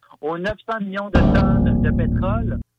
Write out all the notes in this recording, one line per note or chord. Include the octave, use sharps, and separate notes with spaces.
D1 A#1 D#2 G3